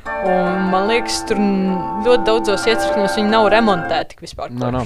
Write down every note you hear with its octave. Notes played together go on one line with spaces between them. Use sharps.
A3 D5 G5
C5 F5
A2 C5 F5
C5 F5
A3
C4
A3
A2
A2 C5 F5
D5
G4 C5
A2 F4 A4
A2 C5 F5
C5 F5
A2 C5 F5
F5